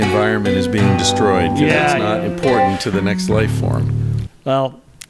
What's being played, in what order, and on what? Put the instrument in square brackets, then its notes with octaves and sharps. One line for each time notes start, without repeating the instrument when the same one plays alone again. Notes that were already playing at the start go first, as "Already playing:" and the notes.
[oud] C#4 F#4
B3
G2 B2
F3 E4
G3 C4
[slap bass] F#3
D1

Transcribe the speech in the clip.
environment is being destroyed because Yeah, it's not yeah. important to the next life form. Well,